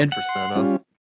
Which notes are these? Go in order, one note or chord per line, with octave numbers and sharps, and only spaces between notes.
F#5
C6
G3 C#4 F4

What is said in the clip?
And- for Cinna.